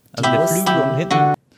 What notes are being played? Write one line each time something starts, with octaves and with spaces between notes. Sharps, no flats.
E4 G4
E4 G4
D3 F#4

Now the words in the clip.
Also die der Flügel und hinten.